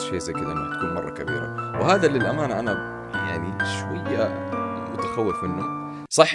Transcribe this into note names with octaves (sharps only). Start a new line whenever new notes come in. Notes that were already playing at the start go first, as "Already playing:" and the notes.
Already playing: D3 B3 E6
D3 E6
D6
E6
F#6
B3 E6
A#2 F#6
E6
A#1
F#6
A#1 G6
A#2 F#6
G2 F#6
G2 G6
C#4
A#3 D6
A#3 C#6
D6
D3
D6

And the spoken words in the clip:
شيء زي كذا إنه حتكون مرة كبيرة. وهذا للأمانة أنا يعني شوية متخوف منه. صح